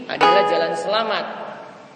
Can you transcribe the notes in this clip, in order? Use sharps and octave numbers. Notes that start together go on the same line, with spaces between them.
B3 G#4